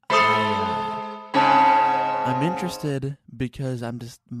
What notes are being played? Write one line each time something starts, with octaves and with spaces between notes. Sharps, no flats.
G#3 A4 C5 B5 D#6
G#2 C#3 C4 A5 B5